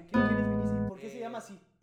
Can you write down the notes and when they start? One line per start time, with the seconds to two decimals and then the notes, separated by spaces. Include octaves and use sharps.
0.14 A1 A2 E3 G#3 B3